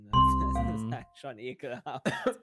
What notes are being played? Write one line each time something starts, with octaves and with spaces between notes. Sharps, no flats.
C2 C3 C6
F5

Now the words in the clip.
Ne? Das Mhm. ist halt schon ekelhaft.